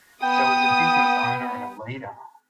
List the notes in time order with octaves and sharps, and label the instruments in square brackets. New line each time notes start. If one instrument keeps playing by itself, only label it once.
[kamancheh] B3 [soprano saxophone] G5 [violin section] D#6